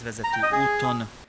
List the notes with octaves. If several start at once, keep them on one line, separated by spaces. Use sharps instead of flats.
A#5
G5
D#5
G#4